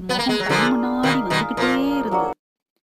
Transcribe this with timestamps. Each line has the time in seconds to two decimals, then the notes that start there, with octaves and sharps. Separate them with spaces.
0.09 B3
0.19 A#3
0.29 G#3
0.40 F#3
0.49 D3 F3 A#3 D4 F4 G#4
1.03 B2 D#3 D#4 A#4 F5
1.30 B2 D#3
1.57 A#2 F3 A#3 F4
2.11 F#3 A#3 D4 F#4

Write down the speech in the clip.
முகம் கண்ணு முன்னாடி வந்துகிட்டே இருந்தது.